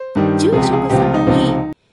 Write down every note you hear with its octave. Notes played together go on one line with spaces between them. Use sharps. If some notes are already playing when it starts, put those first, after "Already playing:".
Already playing: C5
G2 D#3 G3
C#2 C3 F3 G#4
G4
G#4
C#2 C3 F3 G4
F4
D#4
C#2 C3 F3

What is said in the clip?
住職様に